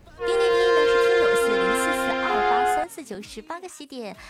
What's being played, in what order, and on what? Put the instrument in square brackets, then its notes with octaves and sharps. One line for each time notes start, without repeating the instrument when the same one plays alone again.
[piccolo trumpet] F4 [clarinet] A#4 [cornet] C5
[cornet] C4
[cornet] G#4 [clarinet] F#5